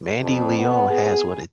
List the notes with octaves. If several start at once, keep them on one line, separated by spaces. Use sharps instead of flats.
F2
B3
G#4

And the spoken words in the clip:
Mandy Leon has what it